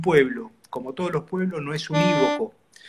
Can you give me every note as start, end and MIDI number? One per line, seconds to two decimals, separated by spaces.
1.93 2.35 62